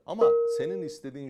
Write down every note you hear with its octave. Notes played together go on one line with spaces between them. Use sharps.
A#4